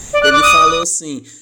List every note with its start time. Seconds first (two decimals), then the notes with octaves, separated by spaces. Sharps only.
0.13 D5
0.23 F#6
0.33 D6
0.42 D#6